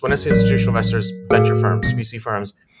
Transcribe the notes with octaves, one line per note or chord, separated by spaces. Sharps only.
F#2
A1 F#3 A#4 B6
A2 F#4 G#4 F5
G2 B2 A#6